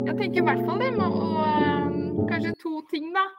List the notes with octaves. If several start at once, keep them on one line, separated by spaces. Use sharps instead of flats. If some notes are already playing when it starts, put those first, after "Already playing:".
Already playing: B2 G#3 C#4
B2 A3 F4 G#4
G#2 F#3 A3 C#4
F#2 C#3 F3 A3 D4
A2 G#3 D4 G#4